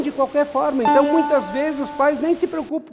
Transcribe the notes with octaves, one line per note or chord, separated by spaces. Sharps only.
D4 A5